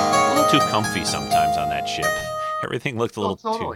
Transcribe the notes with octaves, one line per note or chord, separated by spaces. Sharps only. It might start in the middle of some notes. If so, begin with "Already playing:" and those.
Already playing: G#2 D#3 A#3
C#5
D#5
G5
G#5
G5
F5
D#5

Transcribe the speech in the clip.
a little too comfy sometimes on that ship. Everything looked a little oh, totally.